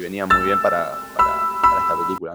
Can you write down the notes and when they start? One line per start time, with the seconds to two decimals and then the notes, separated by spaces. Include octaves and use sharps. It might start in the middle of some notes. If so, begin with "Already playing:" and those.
0.30 E6 A6
1.19 B5 E6
1.63 B5 E6